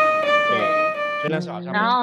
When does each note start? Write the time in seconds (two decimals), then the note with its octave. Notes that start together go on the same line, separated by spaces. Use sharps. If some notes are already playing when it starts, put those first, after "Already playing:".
Already playing: D#5
0.25 D5
0.61 D#5
0.97 D5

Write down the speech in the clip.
对，所以那时候好像没